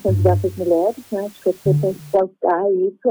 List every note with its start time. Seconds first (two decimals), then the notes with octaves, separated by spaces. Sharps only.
0.08 G#2
0.14 G2
1.65 D3